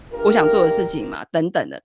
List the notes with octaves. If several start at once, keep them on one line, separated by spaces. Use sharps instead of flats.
A3 D4 F4 G4 A#4